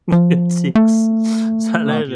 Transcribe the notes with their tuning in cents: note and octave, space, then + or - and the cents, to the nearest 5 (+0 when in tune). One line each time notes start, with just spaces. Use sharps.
F3 +0
A3 +20